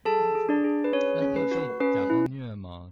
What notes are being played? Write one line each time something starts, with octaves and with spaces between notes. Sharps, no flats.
G#4 A4 A5
G#4
D4 D5
G#4
B4
C#4 C#5
C#4
B4
F#4
C#4 B4
E4